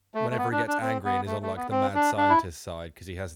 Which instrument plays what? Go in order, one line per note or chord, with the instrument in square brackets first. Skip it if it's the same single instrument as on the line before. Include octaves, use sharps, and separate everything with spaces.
[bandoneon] A3
A3
B3
D4
D4
C4
B3
A3
A3
B3
C4
D4
D4
E4